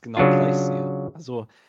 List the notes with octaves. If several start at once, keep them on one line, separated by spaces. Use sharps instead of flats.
C#3 F#3 D4 F4